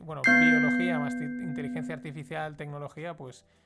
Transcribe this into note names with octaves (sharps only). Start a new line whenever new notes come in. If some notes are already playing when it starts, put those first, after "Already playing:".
B3 G6 C7